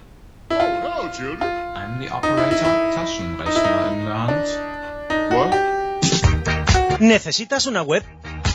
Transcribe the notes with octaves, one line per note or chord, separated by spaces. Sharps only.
E4
F4
F4
D#4
E4
E4
E4
D#4
E4
D#4
D4
D#4
F#4
G4
F#4